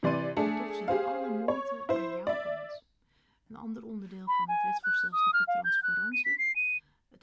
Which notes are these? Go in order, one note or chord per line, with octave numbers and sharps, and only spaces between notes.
C3 E3 D5 C6 D#7
A3 D4 G#4
G4 G#4 C5 F5
C#5
E4 C5
D5 E5
B5
G#5
F#6
D#6
F6
F5
G6
F#6
D#7
B6
C7
D#7